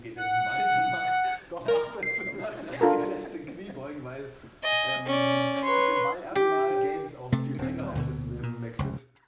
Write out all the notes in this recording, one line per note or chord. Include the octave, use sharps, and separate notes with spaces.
F#5
A#4
C7
D4 F4 A4 A#4
D#5 G#5
C#4 D5
B4 C#5 C6
G4
C3 A3
D#1 C4
D2 B2 D3
A#2
F1 C#2